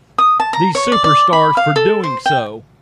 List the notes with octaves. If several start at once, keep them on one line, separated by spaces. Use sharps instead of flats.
D#6
A5
A#5
C#5
D5
D5
B5
F5
A4
C5
G5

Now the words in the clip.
these superstars for doing so.